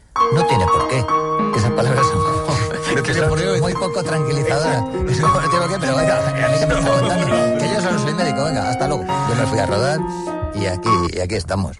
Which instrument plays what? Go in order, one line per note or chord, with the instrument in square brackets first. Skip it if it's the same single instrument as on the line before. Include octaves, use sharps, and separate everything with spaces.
[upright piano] C#6
A#3 C6
G#5
A#3 A#5
C#6
D#4 C6
D#3 C#6
G#3
C6
D#3
D#3 C#6
D#4
D#3
D#3
D#3
A#3
A#3 C6
D#3
D#3
C4 A#5
F#3
C#3 C#6
C#3 C6
C4
D#5
C#3
C#4 D#5
C#4
C#5
F3
A#2 D#5
F3
G#3
C4 F5
C4
F#5
F#3
C#3 A#5
C4
F#3
F3
D#4
F3
F3 C#6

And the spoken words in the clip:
no tiene por qué. Que esas palabras son como No que son muy decir- poco tranquilizadoras. Exacto, no es como, no tiene por qué, pero oiga, ¿y a mí que me está contando, bueno, que yo solo soy médico, venga, hasta luego. Yo me fui a rodar y aquí, y aquí estamos.